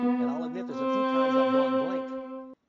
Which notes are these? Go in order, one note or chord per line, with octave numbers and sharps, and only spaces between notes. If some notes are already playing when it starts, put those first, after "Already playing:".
Already playing: B3
C4